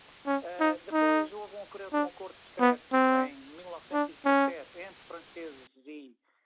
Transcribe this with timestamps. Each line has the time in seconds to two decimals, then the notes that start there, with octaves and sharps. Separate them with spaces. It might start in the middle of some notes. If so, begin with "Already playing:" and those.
0.27 C#4
0.60 D#4
0.93 D#4
1.93 D4
2.60 B3
2.93 C4
3.93 D4
4.26 C#4